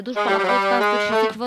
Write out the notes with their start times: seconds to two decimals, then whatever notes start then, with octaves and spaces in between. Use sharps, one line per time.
0.16 G#3
0.27 G3
0.38 G3
0.44 F#3
0.48 G3
0.80 G#3
1.12 A3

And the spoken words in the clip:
duci pe la podcasturi și zici, vă